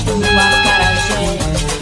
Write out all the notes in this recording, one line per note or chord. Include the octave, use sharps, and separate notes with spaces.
G#5 E6